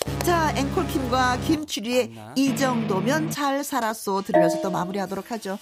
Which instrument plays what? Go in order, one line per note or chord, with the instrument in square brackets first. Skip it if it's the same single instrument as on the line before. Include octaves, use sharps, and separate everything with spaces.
[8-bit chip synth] C#2 G2 C#3
[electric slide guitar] D#3 A3 A#3 E4 A4 B4
[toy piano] E4 D#5 F5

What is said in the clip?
자, 앵콜킴과 김추리의 이 정도면 잘 살았어 들으면서 또 마무리하도록 하죠.